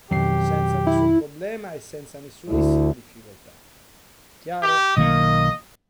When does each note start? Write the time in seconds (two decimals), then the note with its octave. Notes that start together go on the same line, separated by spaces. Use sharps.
0.11 F2 B2 D#3 F#3 G4 C7
0.87 E4
2.49 D2 E4
4.62 G4
4.97 B1 D#3 A#3 D#5